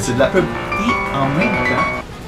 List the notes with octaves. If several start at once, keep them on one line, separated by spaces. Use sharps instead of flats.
G3
A#1
A#2
A#1
A#1 D6 D7
G3 C#6 C#7
A#1
A#1
B2 D7
B1 C#7
B6
B1 C#6 C#7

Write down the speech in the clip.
C'est de la pub. Et en même temps,